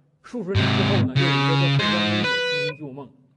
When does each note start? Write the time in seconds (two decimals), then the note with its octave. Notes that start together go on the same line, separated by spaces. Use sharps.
0.56 G#2 C3
1.17 C#3
1.79 G#2 C5
2.24 B4